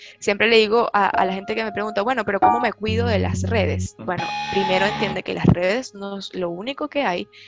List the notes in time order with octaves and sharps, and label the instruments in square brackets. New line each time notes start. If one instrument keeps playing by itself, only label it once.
[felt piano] F5
F#5 G#5 A#5 D6
[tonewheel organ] F#2
[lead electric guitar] D2 G#5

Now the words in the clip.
siempre le digo a, la gente que me pregunta, bueno, pero ¿cómo me cuido de las redes? Bueno, primero entiende que las redes no es lo único que hay